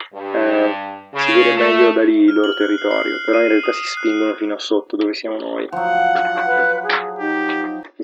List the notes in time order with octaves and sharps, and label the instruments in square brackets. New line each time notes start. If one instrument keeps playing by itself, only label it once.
[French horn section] G2
C#3
A3
[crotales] F6
F#7
F#6
C7
C7
F#6
D#7
D#7
D#6
F#6
[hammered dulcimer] F3 F#3 [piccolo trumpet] F#5
[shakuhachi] B4
G#4
[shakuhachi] D#4 [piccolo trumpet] G4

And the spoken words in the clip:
eh, si vede meglio da lì il loro territorio però in realtà si spingono fino a sotto dove siamo noi e